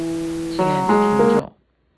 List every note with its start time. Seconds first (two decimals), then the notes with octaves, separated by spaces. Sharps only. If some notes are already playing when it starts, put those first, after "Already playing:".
Already playing: E3
0.59 F#3
0.89 G#3
1.19 A#3